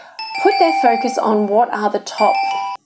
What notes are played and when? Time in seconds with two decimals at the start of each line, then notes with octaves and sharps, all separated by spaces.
0.19 A5
0.35 G5
0.51 F#5
0.69 G5
2.18 G5
2.35 A5
2.51 B5